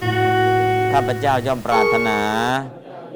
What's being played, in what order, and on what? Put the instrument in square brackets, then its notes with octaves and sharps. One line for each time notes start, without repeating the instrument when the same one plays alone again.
[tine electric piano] A2 [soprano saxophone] F#4
[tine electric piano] G#4 A#4 A5 [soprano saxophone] C#6